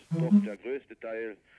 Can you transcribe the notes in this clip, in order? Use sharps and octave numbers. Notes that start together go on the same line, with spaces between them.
E3
G#3